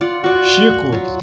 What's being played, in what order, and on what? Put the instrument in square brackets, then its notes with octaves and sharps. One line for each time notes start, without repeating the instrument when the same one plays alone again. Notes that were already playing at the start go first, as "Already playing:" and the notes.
[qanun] F4 D5 F#5
[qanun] F4 D5 [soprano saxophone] F#4
[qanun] F#3 F4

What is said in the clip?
Chico,